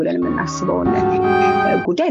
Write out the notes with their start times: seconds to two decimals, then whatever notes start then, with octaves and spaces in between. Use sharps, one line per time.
0.22 D#2 C#4
0.85 E2 G#2 C#3 F3 G3 A3 F#4
1.24 G3 G#3 D#4 G5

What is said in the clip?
ብለን የምናስበውን ጉዳይ